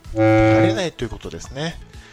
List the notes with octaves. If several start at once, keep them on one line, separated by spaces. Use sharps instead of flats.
A2